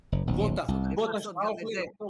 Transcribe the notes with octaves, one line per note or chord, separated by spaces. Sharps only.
F#1
D#1 B1
C2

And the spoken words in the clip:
בוטה, בוטה שטראוכלר.